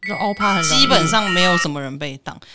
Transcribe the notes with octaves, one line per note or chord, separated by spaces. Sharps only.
B6 C#7
E6 F6 C#7 D7
A#6 F7 F#7
D6 A#6 E7